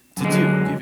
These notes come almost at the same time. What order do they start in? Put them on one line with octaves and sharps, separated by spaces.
F#2 D3 G#3 D#3 F#3